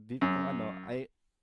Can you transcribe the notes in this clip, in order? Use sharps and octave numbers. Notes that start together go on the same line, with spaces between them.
F#2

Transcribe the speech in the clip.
kung ano, I